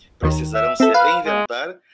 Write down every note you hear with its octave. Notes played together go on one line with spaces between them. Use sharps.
D#2 D#3
E5
C4 A4 E5
B4 F5
G#3